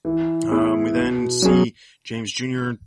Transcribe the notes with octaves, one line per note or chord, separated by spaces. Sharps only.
E3
B3 E4 G#4 B4
B2
F#3 C#4 G#4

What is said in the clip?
Um, we then see James Jr.